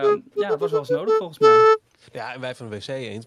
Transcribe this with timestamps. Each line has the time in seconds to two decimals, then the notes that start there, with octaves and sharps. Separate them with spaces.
0.02 G#4
0.36 G#4
0.49 A4
0.61 G#4
0.72 A4
0.89 B4
1.07 A4
1.41 A4